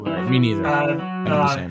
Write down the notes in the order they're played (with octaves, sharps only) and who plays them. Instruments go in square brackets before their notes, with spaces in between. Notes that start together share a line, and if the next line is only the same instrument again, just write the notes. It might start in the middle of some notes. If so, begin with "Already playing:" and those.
[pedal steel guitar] E3 E4
F#3 F#4
F#3 F#4
E3 E4
F#3 F#4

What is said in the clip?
right, me neither. Um, I did the no, same.